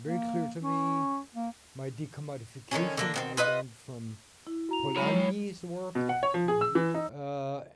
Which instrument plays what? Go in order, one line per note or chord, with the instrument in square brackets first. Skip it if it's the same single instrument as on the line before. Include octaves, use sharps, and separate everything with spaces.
[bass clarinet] A#3
C#4
A#3
[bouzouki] D3 D#3 F#3 C#4
D3 A#3 D4
D#3 B3 C4
F4 B4 D#5 F#5
[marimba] E4
[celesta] F#4 A#5 F7
[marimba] F#3 G#3 [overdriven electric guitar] C#5 B5
[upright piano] B2
F#5
C#5
F3
G#4
E6
E3
D#4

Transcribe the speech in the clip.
very clear to me. My decommodification I learned from Polanyi's work mm-hmm. uh,